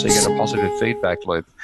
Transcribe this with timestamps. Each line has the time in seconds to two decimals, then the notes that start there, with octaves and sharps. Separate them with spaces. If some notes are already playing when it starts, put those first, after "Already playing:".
Already playing: C#3 G#3
0.09 G#4
0.22 A#4
0.28 G#4
0.57 G#4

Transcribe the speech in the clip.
So you get a positive feedback loop